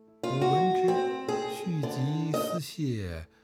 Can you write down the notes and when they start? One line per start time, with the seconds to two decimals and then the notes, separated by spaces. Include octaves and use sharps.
0.23 F4
0.41 F#4
0.88 C4
1.28 G#4
1.83 D3
2.34 D#5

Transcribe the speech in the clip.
吾闻之，蓄极思泄，